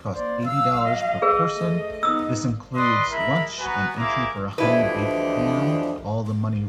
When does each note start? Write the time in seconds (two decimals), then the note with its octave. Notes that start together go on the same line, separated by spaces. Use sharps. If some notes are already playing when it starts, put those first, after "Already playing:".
0.14 A#3 C5 D5
0.45 F#3 F5 E6
0.84 D#5
1.22 G#4 B4
1.52 A3
2.03 B3 D#4 D#6 E6
2.75 B4 D5 D#5 C6
3.10 G#3 E4 A#4 E5 A#5 B5
3.59 B3 F#4 B4 G#5 A#5
3.96 A#3 E4 G#4 C5 A#5 D6
4.58 D2 E3 F3 D4 E4 G4 B4 D#5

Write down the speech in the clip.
costs $80 per person. This includes lunch and entry for a honey baked ham. All the money